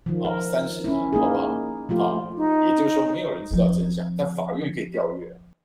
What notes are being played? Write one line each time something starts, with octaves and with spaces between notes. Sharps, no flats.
D#3 F3
A#4
C#4 E4
A#3 D#4 G#4
F3 A3 F4 G4
D#4
F3 C4